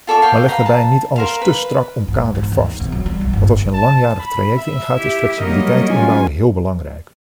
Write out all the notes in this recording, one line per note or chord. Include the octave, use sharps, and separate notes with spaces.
F4 A4 D5 C#6
F5 G5
B4 F5 A#5
A5
A#4 C5 F5
B4
G#2
G#2
D#2
C3
F#3
G3
B1
G1
A5
B5
E5
E4 G4
F#3 G3 A#3 A#4 D#5
C#4 F4 G#5